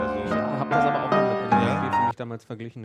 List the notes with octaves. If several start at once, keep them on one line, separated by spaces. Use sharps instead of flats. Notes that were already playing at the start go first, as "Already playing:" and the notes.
Already playing: D2 C5
D2 D#5
D3 F5
G3 D#5
G2 G#5
A#5